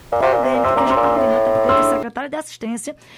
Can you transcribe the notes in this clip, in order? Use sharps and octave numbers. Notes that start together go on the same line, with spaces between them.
A#2
C3
A#2
C3
A#2
C3 C6 E6
A#2 A#5 D6
C3 C6 E6
A#2
C6 E6
A2
C6 E6